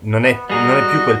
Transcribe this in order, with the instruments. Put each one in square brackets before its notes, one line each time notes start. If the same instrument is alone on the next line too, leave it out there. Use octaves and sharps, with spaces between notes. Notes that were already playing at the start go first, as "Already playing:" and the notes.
[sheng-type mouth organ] B3
[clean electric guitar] G3 G#4 A#4 [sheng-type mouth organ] F#4 D#5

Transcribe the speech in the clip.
non, è, non è più quel